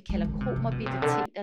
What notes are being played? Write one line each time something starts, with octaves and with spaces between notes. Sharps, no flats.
G#3
D3
C3
C3
B2
C3
D3